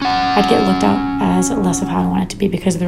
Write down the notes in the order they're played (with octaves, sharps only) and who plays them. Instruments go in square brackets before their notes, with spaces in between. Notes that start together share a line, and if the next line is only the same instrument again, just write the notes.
[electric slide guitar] C#4 F#5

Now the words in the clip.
I'd get looked at as less of how I wanted to be because of the